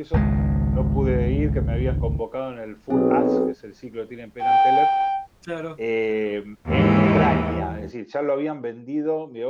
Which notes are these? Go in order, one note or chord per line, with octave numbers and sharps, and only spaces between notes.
G#1 C#2 G#3
B1 C4 G#4
G5
D#2 G#2 E3